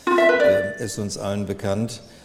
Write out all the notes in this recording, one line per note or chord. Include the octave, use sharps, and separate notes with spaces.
F4
E5
B4
D5